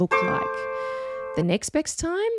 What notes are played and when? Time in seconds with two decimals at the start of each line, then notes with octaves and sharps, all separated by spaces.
0.11 A3 C5 D6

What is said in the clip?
look like, the next best time?